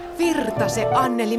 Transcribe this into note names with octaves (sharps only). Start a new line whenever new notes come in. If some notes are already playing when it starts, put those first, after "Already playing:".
C#4 A5
E5
B2 D5
E5
B2 F#5